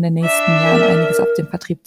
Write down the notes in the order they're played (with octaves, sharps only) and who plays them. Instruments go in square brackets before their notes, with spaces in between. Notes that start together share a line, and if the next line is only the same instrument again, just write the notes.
[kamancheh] D4 E5
[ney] A#4